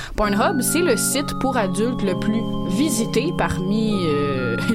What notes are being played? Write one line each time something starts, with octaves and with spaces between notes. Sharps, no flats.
C3 F#3 A#3 C#4 F#6
F6
C#3 F#3 C#4 D#6
C#6
C3 F3 G#3 C#4 C6
C6
D#3 F#3 C#4
A#2 F#3 C#4 D#6
F6